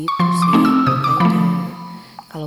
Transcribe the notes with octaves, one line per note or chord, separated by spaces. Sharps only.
C#6
F3 C6
D6
A3 C4 D#4
E6
C3 D#6
D6
F3 A3 B5